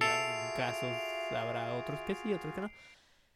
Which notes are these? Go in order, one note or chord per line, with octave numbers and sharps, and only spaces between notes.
F4 F#4 G#4 A4 E5 C7 D7 F7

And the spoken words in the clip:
claro que sí. casos habrá otros que sí, otros que no.